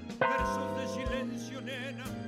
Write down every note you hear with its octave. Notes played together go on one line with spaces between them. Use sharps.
B4 C5 E5 A5 A#5 C6